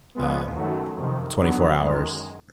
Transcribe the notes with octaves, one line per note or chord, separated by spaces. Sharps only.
A#2 F3 G#3 B3
F#2 D#3 F#3 A3
F2 C3 D#3
D3 F#3 B3
F#2 D#3 G#3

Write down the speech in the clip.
um, 24 hours,